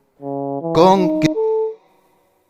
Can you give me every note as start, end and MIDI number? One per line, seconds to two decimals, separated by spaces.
0.22 0.58 49
0.62 0.88 52
0.96 1.31 63
1.35 1.69 69